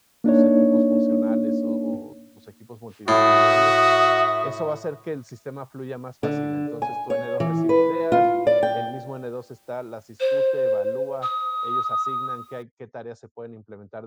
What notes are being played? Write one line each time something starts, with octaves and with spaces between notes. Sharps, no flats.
A#3 D4 D#4 C#5
A2 F#4 E5 D#6
D3
G#5
C#5
E3
B4
F4
D5
G5
C5
D#6